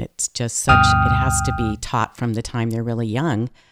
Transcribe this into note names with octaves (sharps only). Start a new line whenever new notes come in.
D2 G2 B2 G5 D#6 F6